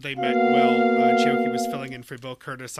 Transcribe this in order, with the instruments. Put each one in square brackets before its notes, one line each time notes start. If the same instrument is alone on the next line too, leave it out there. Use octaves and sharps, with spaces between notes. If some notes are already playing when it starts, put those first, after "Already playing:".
[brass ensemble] A#3 B3 F#4 F5